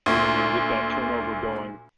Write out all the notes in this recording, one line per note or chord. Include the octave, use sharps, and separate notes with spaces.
D2 A#2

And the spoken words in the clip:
and you get that turnover going